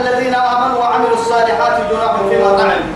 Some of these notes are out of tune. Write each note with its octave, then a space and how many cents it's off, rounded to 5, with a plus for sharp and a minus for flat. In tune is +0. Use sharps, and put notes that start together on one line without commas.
A#4 -20
D#5 -20
G3 +0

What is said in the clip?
الذين آمنوا وعملوا الصالحات جناح فيما طعم.